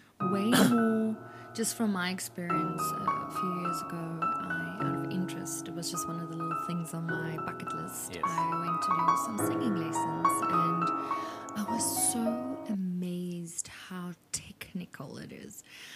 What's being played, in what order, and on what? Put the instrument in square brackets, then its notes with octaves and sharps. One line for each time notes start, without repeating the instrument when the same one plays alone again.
[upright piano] B1 A#2 F#3 D#6
E6
F#6
D#2 D#3 F#3 E6
D#6
C#6
D#6
E6
E6
F#6
C#2 C#3 E3 E6
D#6
D#6
E6
E2 B2 F#3 F#6
E6
E6
C#6
B5
E6
D#6
D#6
C#6
B5
C#6
A#1 G#2 E3
A#5
C#6
E6
D#6
E6
C#6
G#1 F#2 E3 A#5
F#5
D#5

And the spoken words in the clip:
way more. Just from my experience, uh, a few years ago, I, out of interest, it was just one of the little things on my bucket list. Yes. I went to do some singing lessons, and I was so amazed how technical it is.